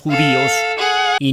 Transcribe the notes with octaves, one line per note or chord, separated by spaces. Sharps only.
A4 F5
G#4 F#5